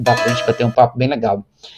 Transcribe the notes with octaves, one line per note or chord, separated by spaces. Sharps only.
B3
E4
D#5